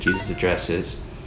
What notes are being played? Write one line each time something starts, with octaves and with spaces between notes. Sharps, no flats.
F#6
A#5
E5
F5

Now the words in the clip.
Jesus addresses